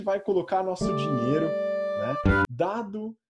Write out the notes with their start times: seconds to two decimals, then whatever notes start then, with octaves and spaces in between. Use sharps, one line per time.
0.81 G3 A3 D5
2.25 G2 B4 F5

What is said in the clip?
vai colocar nosso dinheiro né? Dado